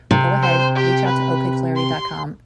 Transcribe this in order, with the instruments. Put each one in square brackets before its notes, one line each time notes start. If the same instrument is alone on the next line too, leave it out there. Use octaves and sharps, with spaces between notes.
[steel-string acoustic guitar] C3
[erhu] C5
G4
B4
C6